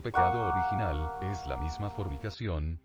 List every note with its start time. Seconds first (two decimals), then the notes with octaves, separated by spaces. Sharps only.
0.14 A#3 F#5 C#6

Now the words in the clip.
pecado original, es la misma fornicación,